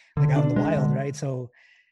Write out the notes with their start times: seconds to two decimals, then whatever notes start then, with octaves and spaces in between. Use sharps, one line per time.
0.17 D3
0.36 D4
0.56 G#3
0.76 D3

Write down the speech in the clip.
like out in the wild, right? So,